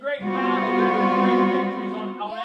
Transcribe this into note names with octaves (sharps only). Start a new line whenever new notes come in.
G3 B3 C4 F4 F#4